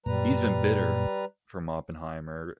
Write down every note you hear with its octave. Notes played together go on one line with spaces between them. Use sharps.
F#2 A#2 G3 B4 A#5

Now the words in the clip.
he's been bitter from Oppenheimer.